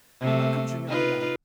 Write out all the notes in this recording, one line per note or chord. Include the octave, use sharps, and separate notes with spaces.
C3 A3
D#4 F4 B4